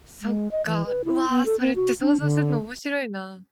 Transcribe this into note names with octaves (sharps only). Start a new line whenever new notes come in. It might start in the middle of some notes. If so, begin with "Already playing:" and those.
G#3
D#5
E3
B4
E4
B3
A4
C4
F#4
D4
D3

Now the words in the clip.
そっか。うわー、それって想像するの面白いな。